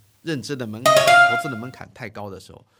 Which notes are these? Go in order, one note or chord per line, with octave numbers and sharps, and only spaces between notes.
D#5
C#5
F5